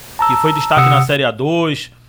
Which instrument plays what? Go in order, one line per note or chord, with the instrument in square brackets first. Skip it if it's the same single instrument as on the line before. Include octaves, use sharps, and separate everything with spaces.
[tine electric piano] A5 A#5 E6
C3 F#5 D#6 E6 C#7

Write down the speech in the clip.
que foi destaque na Série A2,